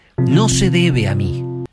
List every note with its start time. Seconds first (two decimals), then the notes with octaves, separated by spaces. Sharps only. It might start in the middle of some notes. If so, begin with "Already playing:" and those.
0.18 F2 C3 F3
0.52 C3